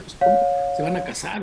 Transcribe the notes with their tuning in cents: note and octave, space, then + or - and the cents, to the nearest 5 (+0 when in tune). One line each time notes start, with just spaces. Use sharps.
C#5 +0 F5 +30